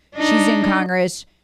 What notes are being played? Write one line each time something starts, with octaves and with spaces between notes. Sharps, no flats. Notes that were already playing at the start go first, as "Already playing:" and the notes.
D4 D#4